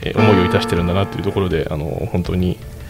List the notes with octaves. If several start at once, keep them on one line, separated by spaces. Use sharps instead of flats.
A#2 A#3 A4 D7